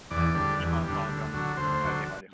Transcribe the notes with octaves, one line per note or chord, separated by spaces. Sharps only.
E2 D5
D3 G3
E2
D3 G3
D2
D3 F#3
D2 C5
D3 F#3